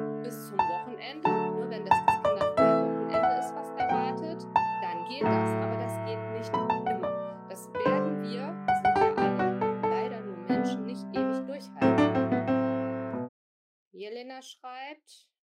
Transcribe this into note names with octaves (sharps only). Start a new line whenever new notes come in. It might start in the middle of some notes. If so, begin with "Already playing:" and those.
Already playing: D3 A3
A5
D3 F#3 A3 A5
A5
A5
D5
D5
C3 E3 A3 E5
E5
F#5
F#5
B2 F#3 A3 G5
A5
A2 F#3 A3
B2 F#3 A3 B5
A5
F#5
D5
B4
D3 G3 C5
F#5
F#5
G4
A4
B2 G3 G4
F#4
A4
A4
C3 G3 B3
C4
A2 F#3 A3 C4
D4
C4
B3
C4
B2